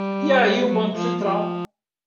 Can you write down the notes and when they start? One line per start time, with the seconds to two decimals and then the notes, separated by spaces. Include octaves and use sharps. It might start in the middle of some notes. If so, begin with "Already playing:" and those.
Already playing: G3
0.68 F#3
0.96 F3
1.25 F3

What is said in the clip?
E aí o Banco Central